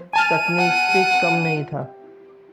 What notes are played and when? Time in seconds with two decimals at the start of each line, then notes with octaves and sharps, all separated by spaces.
0.13 G#5 A5 F6 D#7
0.59 F#5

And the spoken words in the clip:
تکنیک سے کم نہیں تھا۔